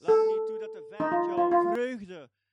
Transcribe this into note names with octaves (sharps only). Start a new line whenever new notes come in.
A4
D#4
F4
F4
F4